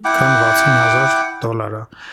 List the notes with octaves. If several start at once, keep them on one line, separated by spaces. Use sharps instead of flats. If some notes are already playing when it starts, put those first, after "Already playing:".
E4 F#5 G5 D6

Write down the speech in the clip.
քան 60000 դոլարը։